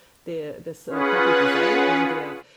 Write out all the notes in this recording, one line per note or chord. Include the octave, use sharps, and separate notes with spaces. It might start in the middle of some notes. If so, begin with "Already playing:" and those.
C#4 F4 G#4 B4 F#5